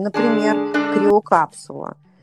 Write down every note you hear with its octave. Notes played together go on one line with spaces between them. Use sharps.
D3 G#3 D4 G#4
G#3 D4 A4